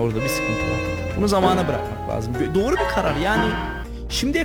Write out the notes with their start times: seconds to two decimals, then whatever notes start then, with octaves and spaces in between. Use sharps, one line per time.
0.17 D#3 C5 C#5
1.41 F3 G3 G#3 B3 C#4
1.79 G#4
2.34 F#4
2.75 C#5 E5 A5 A#5 G6 A#6
3.06 A2
3.35 D#2 G#2 F3 A#5 D#6 G6